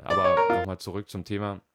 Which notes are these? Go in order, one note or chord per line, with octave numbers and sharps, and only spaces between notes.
D5
C#5
A#4
F4